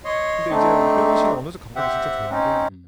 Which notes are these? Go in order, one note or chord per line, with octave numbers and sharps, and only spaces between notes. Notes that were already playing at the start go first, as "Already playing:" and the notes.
C#5 D#5 C6
A3 C4 D4 D#4
C4 G4 E5 F#5
C4 C#4 D#4